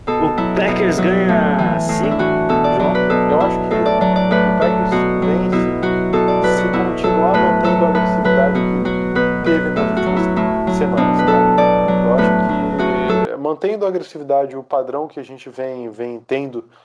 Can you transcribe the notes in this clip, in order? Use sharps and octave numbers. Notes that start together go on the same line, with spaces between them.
B2 A4
F#3 E4
B2
F#3
A2
E3
A2
D4
E4
E3 F#4
B2 A4
D5
F#3 D5
B4
B2 A4
F#3 E4
A2 A4
D5
F#3 D5
D5
A2 B4
F#3 A4
B2 F#4
F#3
B2 E4
F#3 F#4
B2 A4
D5
F#3 B4
F#4
B2 E4
F#3 A4
A2 B4
F#3 A4
A2 B4
F#3 B4
B2 F#4
F#3 F#4
B2 B4
F#3 B4
A2 A4
F#4
F#3
E4
A2 E4
F#3
B2 D4
B4
F#3 A4
B2 D5
F#3
A2 B4
F#3
A2 F#4
F#3 A4